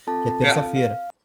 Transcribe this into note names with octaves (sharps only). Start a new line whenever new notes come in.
C4 F4 A4 A5
A5
F5
F5